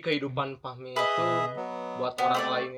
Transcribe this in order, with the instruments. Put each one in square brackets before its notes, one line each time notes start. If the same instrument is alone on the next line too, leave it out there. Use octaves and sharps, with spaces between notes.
[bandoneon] G#4 E5 [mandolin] B4 D#5
[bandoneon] F#3 B3
[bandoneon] B2 C4 [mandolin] B3
[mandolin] A3 B4 D5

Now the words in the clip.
kehidupan Fahmi itu buat orang lain